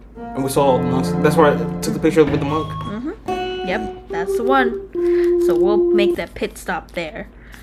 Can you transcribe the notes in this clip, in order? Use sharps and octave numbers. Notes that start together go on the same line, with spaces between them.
A#3
F2 D3
D#2 G#2 C#3 C#5
C#6
F#4
G4
F4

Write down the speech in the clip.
And we saw all the monks. That's where I took the picture with the monk. Mm-hmm. Yep, that's the one. So we'll make that pit stop there.